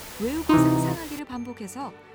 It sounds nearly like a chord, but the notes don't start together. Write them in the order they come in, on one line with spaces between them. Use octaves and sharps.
D#4 E3 C3